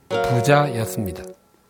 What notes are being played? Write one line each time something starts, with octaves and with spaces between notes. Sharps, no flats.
F#3 A#4 F5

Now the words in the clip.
부자였습니다.